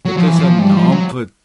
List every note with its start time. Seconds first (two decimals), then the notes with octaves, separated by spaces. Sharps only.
0.05 F#3
0.17 F3
0.27 E3
0.39 F3
0.58 G#3
0.62 G3
0.77 F3
0.91 F#3